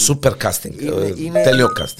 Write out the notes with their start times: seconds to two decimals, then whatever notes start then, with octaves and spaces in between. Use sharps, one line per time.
1.35 D#5
1.52 F#6
1.65 D#6
1.78 G7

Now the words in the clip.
Super casting. Είναι, είναι, τέλειο casting.